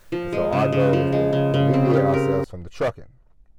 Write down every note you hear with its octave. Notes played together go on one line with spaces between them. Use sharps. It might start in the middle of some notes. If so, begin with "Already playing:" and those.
F3
G#3
C#3
C#3
F3
G#3
C#3
C#3
C4
G4
A#4